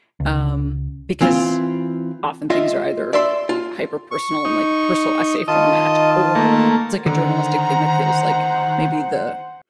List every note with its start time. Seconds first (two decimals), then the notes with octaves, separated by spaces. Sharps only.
0.20 C#2
1.21 E3 C4 F4
2.50 F4 D#5 E5
3.13 D5 E5 C6
3.49 F4
4.11 C#6
4.45 D#4
5.48 D#3 F4 D#5 A5
6.35 A3 A#3
7.06 D3 D#3 C5 F#5 A#5